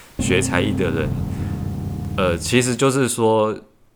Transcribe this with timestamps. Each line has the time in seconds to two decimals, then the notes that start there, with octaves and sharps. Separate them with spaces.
0.19 D1 G2 C3 A3 C4
1.03 F1 D#2
1.36 F#1 D#2 G#2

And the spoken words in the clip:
学才艺的人，呃，其实就是说。